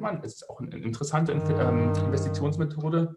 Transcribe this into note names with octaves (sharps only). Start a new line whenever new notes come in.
G2 D#3